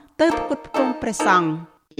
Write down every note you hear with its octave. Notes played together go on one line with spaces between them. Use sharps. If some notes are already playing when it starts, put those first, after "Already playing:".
F3 A#3 D#4 A4
F3 A#3 D#4 A4
F3 A#3 D#4 A4